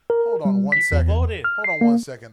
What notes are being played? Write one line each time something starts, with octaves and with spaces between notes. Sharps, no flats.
A#4
G3
B6
E2
F6
C7
A#3